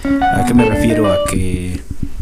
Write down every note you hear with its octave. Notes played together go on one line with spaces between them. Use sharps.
C#4
F#5
B2
A4
D4
D#4
D5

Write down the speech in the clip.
¿A qué me refiero? A que,